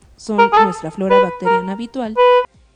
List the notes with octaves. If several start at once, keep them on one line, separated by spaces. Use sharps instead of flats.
A#4
G#4
A4
B4
A#4
B4